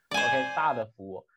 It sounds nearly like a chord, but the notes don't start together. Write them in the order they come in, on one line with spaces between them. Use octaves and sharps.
D5 G#5 C5